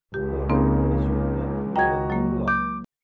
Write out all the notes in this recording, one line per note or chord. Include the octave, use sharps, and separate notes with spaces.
C#2 G4
C#3 A#3 C4 D#4
F#4 D#5 G5 A#5 G#6
F#3 A#3
D6 G6